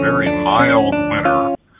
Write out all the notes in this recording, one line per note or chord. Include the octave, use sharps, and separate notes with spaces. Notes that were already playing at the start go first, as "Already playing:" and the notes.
Already playing: D2 D3 F3 A3 C#4
D4
C#4
D4
C#4 F4